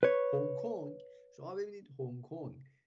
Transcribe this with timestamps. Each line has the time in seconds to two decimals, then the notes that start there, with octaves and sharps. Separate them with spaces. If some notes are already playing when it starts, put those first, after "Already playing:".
0.03 B4 C#5